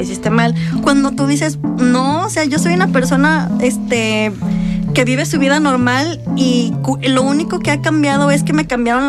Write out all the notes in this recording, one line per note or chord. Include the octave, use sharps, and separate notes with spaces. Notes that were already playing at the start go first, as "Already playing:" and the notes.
Already playing: B3
E3
A3 C4
D3
F3 A3 D4
A#2
F3 G#3 C4
F3
G#3 B3
A#2
F3 G#3
D3
F#3 B3 D4
A#2
F3 A#3 C#4
C#3
F#3 A3
C3
E3 G#3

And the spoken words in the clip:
hiciste mal. Cuando tú dices, "No, o sea, yo soy una persona este que vive su vida normal y lo único que ha cambiado es que me cambiaron